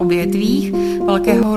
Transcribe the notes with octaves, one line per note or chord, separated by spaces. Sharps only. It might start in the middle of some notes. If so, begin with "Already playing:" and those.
Already playing: F4
G3
G3
F4
F4
A#3